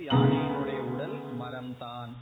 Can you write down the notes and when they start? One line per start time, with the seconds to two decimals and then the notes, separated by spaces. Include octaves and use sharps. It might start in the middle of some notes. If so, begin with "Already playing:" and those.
0.10 D2 C#3 B3 A#5 F#7